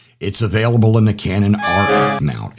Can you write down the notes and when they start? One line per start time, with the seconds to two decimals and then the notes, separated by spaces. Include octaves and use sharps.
1.59 D5 G#5
1.87 G#2 C#3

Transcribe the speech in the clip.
It's available in the Canon RF mount.